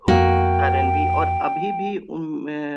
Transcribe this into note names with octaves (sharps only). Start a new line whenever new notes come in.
F2 A#3 F#4 G5